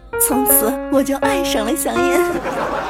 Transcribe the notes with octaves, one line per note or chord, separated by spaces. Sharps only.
A#4
G#4
C#4
C#4
F4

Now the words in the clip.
从此我就爱上了香烟。